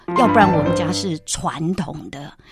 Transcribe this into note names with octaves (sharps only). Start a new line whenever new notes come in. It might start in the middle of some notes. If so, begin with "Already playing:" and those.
F3
C6
G2 B5
A1 A5
G2 D5
C5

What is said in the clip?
要不然，我们家是传统的